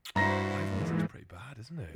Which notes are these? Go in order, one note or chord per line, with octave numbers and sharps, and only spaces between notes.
G2 E4 F#4 C5 A#5 A#6
E2 G#2 E3 G#3 A#3